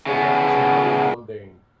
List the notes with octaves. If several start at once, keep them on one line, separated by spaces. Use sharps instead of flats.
C#3 B3